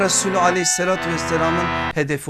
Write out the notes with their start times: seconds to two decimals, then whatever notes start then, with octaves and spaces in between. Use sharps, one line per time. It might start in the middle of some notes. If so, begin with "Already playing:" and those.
Already playing: B2 F#3 A3 C4
0.42 F#5 A5
0.92 E2 C3 E3 B3
1.42 E5 G5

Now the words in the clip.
Resulü aleyhissalatü vesselamın hedefi